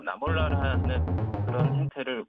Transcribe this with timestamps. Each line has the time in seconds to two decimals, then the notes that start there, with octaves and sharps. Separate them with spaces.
0.27 F#2
0.39 E2
0.50 F#2
0.61 E2
0.73 F#2
0.84 E2
0.95 E2
1.07 F#2
1.18 A2
1.34 G#2
1.48 B2
1.59 D#3
1.64 C#3